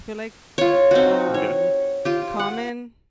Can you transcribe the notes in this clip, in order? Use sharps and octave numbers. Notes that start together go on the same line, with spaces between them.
F4 C#5
C4 D#4 F#4
C#5
F4 G4
F#5